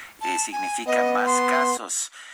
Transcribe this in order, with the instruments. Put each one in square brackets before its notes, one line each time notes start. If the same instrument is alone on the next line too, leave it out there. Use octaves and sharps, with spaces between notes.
[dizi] A5
G#5
[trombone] B3 [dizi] D#5
[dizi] C6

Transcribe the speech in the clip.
eh, significa más casos,